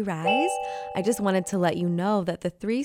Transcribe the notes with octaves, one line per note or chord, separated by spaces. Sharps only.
B4 D5 G5 G#5 E7 F#7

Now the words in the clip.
Rise. I just wanted to let you know that the three